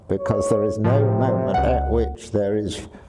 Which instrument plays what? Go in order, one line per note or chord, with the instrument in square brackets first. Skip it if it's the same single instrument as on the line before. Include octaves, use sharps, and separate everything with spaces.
[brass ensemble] C#5
[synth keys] A2 F3 [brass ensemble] C3
[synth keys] C#2 F#5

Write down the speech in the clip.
because there is no moment at which there is